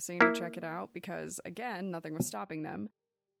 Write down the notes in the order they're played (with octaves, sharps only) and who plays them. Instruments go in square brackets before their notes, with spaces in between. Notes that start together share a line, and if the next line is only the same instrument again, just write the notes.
[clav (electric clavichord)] A#3 E4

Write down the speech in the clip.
scene to check it out because, again, nothing was stopping them,